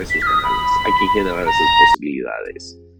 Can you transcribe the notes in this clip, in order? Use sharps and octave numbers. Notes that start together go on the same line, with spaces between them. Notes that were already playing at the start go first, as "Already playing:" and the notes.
B6
F6
D#6
B5
A#5